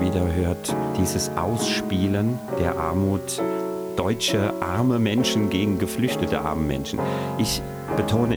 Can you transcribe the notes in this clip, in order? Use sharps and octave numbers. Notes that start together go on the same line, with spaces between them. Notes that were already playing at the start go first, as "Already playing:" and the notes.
Already playing: D#3 G#3 C#4 G#4
E2 C#3 F#3 A3 D#4
A2 G#3 D#4 F#4
C3 F#3 C#4
F#3 C#4 E4 A4
F#3 C#4 E4
F#3 A3 C4
D#3 A3 C#4 G#4
F#2 C#3 G#3 C4
E2 D#3 G#3 C#4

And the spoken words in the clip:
wieder hört. Dieses Ausspielen der Armut deutsche arme Menschen gegen geflüchtete arme Menschen. Ich betone